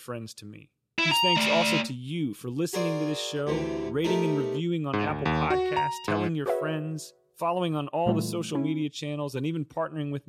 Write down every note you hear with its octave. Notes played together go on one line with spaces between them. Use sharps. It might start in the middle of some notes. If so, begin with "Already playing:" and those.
E4
A#5
A3 D5
F#4 G#4 A#4 C5 D5
D2 C3 E3
C3 A3 D#4 A#4
G#2
D2
D#2
F#4
A#5
G#2
F#4 G#4 B4 C#5 E5
A#2 E3 G3 A3 F4
C#4 E4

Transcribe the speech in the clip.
friends to me. Huge thanks also to you for listening to this show, rating and reviewing on Apple Podcasts, telling your friends, following on all the social media channels, and even partnering with